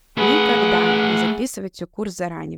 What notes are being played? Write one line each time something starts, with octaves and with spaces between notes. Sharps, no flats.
A3 G#4 B4 F#5